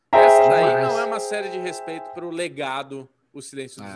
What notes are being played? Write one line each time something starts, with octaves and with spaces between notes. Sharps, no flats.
G#4 C5 E5 G5 A#5